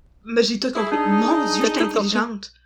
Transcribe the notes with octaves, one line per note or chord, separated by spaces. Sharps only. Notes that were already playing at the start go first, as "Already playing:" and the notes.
E4 G#4
D4 D#4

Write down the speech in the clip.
Mais j'ai tout compris. Mon dieu, j'étais intelligente.